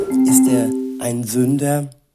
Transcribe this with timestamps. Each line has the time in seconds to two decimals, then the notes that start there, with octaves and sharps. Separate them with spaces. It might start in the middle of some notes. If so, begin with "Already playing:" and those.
Already playing: G4
0.10 C4
0.28 C4
0.46 G4